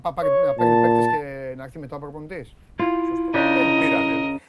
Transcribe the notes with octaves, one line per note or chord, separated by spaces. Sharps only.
C#5
A#2 A5
E4 F4
C#3 D4 A#4 D#5 G5